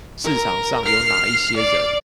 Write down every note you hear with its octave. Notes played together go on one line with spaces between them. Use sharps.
A#4
F6 C7
D5